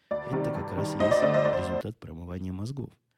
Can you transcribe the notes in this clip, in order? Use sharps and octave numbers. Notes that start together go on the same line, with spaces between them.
D2 D5
C3 D#3 G3
G2
D#3 G3
D2 C5 D#5
D5
D3 A3 D5
C5 D#5
D2 D5
C5